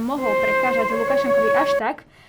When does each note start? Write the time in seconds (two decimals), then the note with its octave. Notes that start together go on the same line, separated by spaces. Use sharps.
0.21 C5
0.93 C#5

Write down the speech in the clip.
mohol prekážať Lukašenkovi až tak,